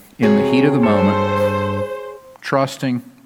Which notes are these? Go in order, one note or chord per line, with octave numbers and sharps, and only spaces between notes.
C3 F#4 G#4 C#5
G2 A4 C5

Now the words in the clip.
in the heat of the moment, trusting